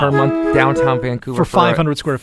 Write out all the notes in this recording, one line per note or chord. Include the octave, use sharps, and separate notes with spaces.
E4 G#4
G#4
A#4
B4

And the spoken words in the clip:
per month downtown Vancouver For 500 square feet.